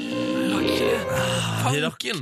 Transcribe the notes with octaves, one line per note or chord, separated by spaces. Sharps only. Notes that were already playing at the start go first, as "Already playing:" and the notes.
Already playing: A#2 G#3 C4
C5
C5
F2 C3 F3 G#3 A#4
C5
C5
C#5
C5